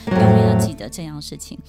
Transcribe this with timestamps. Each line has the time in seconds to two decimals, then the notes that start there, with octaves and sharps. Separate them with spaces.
0.07 A#3
0.11 F#3
0.15 F2
0.20 A2